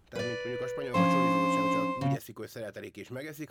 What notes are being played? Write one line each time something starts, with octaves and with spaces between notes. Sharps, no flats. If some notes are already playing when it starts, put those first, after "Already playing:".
B4 D5
F3 C#4 D4 C5
C#3